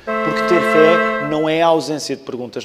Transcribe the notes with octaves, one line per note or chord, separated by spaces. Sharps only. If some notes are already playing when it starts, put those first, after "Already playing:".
A3 C5 E5